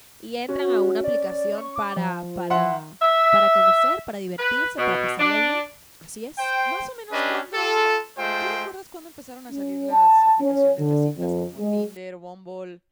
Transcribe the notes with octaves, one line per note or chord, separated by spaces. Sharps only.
C#4 F#4
D5
C#6
D6
F3
E5 F#5 C6
E5
B4
B2
D4
C5 G5
C#4 D4 G4 B4 D#5
F4 A4
G#3 A3 F4 C5 G5
C#4
A5
C#4
D3
F2
G#3